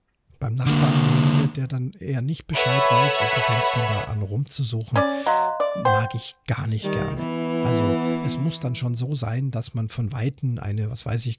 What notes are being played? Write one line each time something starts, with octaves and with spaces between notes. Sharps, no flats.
D3 A#3
A4 B4 C#5 E5 F#5 B5
C#4 D5
F#3 D#5 F5 C6
D5
C5 F#5 G5
D#3 G3
E3 B3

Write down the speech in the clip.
beim Nachbarn gelandet, der dann eher nicht Bescheid weiß und du fängst dann da an rumzusuchen, mag ich gar nicht gerne. Also es muss dann schon so sein, dass man von Weitem eine, was weiß ich,